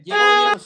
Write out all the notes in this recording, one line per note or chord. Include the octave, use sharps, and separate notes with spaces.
G#4